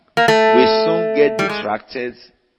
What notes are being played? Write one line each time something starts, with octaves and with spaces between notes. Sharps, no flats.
A#3
A3
G3
G#3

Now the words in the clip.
we soon get distracted